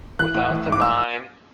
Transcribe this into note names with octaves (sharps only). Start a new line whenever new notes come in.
E3 F#6
A2
E3
G#2
D6
E6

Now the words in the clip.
without the mind